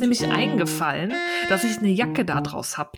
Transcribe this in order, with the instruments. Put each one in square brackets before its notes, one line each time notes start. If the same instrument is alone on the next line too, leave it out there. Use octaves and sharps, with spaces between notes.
[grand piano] D#3 [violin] F#4
[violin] F4
[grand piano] D#3
D3